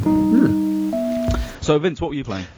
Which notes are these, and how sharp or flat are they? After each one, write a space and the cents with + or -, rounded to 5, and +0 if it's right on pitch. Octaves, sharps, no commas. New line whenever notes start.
G3 +0 D#4 +0
B3 -30 E5 +0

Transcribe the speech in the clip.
Hmm. So, Vince, what were you playing?